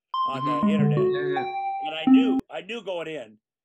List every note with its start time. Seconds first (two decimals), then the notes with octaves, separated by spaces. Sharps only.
0.14 C6
0.63 G#3
0.79 D3
0.97 F#4
1.36 G5
2.07 C4